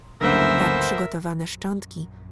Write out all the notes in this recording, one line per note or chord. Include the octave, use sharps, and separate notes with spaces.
F#1 D2 G2 E3 B3 A#4 C5 E5